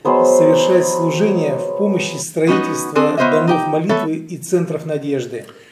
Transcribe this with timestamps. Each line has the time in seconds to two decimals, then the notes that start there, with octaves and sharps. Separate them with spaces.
0.05 F#3 G#3 B3 C5
2.47 B3 C#4 D#4 F#4
2.95 C4 D4 G#4 A4
3.17 B3 F4 C5 C#5 D#5 E5
3.47 D#4 G4 G5
3.89 B3 A4 C#5 E5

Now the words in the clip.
совершать служения в помощи строительства домов молитвы и центров надежды.